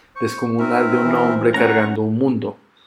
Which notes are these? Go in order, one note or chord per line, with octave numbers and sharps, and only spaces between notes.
C5 C#6
C4 D#4 A#4 E5
E3 C5
A3 C#4 B4 F#5 A#5 C#6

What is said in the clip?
descomunal de un hombre cargando un mundo.